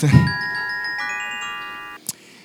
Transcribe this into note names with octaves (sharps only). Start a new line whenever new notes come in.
G#5 B5 F6 A#6
G#6
A#6
B5 F6 G#6
A#6
A#6
G#5 D6 F#6 B6
D#7
F7
F7
G#5 D6 F6 F7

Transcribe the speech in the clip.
Né?